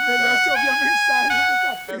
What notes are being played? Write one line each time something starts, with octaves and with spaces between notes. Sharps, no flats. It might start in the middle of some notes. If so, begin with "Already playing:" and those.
Already playing: F#5
G#5
F#5